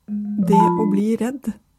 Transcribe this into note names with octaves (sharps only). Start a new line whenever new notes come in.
G#3
G#3
F3
A5
F4 B5
D4